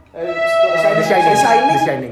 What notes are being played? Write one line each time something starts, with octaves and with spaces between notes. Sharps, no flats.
E5
G#5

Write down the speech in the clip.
Uh, Shining. The Shining. The Shining, The Shining.